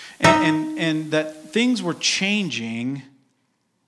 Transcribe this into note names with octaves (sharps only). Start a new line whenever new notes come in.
D#4 E5